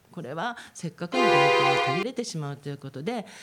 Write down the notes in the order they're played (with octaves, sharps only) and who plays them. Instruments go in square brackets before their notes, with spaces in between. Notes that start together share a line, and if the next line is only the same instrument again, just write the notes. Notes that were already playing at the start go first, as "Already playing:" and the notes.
[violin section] F4 G4 [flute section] G#4 B4 G5